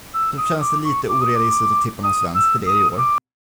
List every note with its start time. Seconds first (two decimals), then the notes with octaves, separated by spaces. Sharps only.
0.14 E6
0.38 D#6
0.61 D6
0.85 C#6
1.09 D6
1.22 D#6
1.36 D6
2.03 D#6
2.34 E6
2.66 D#6
2.98 D6